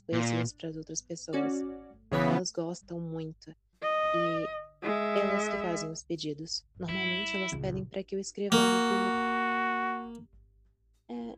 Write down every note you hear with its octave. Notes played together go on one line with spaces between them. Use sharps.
A#2
C#4 F#4 D5
B1 C#3 E3 B3 C#5 B6
D#5
G#3 E5
G3 E4
D#1 C#2
A#3 F#4